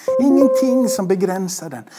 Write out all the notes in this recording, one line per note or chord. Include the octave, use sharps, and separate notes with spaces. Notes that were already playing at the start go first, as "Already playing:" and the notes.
C5
B3
F4
C5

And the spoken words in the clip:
Ingenting som begränsar den.